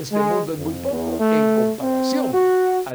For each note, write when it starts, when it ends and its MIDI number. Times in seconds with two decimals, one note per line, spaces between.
0.12 0.42 56
0.58 0.89 41
0.91 1.16 40
1.20 1.72 57
1.82 2.32 60
2.33 2.80 66